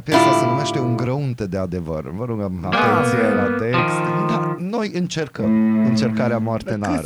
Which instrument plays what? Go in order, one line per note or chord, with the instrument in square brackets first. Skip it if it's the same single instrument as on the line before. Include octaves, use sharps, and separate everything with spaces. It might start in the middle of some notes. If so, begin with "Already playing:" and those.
[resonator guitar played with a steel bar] A2 D3 E4 F4 G4
[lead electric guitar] A#3 B3
D#3 F3
[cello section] A2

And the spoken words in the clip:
Piesa se numește Un grăunte de adevăr. Vă rugăm atenție N-avem. la text. Da, noi încercăm. Încercarea moarte Dar cât n-are.